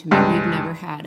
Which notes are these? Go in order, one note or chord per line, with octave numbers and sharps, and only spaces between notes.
C#2 G2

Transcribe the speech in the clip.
to me. We've never had